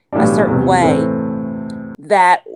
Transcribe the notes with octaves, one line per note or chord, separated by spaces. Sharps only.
B1 A2 E3 G3 D4
E2 C3 E3 G3
A2 E3 A3 C4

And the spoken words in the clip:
a certain way that